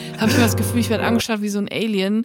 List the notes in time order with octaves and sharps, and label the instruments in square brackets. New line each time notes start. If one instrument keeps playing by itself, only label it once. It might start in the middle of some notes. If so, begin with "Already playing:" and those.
Already playing: [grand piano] D#3 F#3 A#3
[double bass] G2 [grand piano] A#2 F#3 C4
[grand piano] A2 G3 A#3 F#4 C5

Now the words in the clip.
habe ich mir das Gefühl, ich werde angestarrt wie so ein Alien.